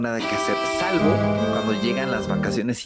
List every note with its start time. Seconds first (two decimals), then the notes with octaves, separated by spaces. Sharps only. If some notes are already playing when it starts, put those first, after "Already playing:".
0.19 E4 G4
0.98 G#2 E3 G#3
1.36 A3 C5
1.70 G3
2.22 D#2 G3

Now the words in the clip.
nada que hacer, salvo cuando llegan las vacaciones